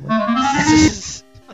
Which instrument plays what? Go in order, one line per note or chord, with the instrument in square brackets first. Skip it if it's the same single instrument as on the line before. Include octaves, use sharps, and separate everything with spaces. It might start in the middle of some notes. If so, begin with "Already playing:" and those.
[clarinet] A3
G#3
A#3
C4
C#4
D4
D#4